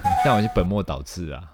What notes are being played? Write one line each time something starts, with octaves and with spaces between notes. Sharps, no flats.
G#5
G5
F#5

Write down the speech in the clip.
但我已经本末倒置啊。